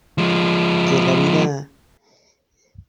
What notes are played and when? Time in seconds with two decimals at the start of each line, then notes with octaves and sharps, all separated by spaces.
0.18 F3 G#3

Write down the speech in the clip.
que la vida